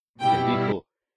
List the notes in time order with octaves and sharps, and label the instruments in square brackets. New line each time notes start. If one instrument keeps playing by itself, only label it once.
[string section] B2 G3 E4 G5